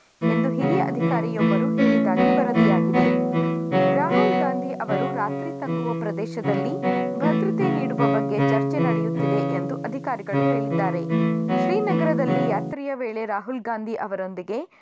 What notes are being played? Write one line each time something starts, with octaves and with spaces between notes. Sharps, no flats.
E3 A3
C#3 F#3
E3
E3 A3
A3 C#4
F#3 B3
E3 A3
F#3 B3
E3
C#3 F#3
F#3 B3
C#3 F#3
C#3
E3
C#3 F#3
F#3 B3
E3 A3
C#3 F#3
C#3
C#3
E3
C#3
C#3
E3
E3 A3
F#3 B3
E3 A3
C#3 F#3